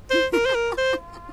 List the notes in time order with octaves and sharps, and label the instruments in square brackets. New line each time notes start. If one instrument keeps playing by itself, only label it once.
[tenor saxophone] C5
A#4
C5
A#4
C5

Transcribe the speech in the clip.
主